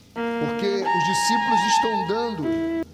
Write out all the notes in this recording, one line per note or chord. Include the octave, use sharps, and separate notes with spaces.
A#3
G#5 A#5
E4